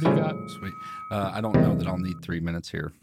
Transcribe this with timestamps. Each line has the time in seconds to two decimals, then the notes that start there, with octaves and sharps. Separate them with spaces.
0.05 A2 C#3 F3 G3 C#4 E4
1.54 E2 C3 D#3 G3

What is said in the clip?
do you got? Sweet. Uh, I don't know that I'll need three minutes here